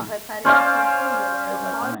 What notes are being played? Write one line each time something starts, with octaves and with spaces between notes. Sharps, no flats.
C#4 C5 D5 F5